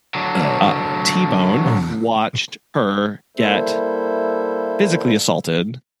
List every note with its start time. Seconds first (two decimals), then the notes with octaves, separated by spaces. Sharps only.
0.15 D3 F#3
3.37 G3 A#3 E4 A4 C5 E5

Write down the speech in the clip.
Uh, T Bone watched her get physically assaulted